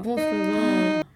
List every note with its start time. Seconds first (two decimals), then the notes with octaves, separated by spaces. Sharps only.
0.18 D#4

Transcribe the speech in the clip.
bons slogans. euh. Oh,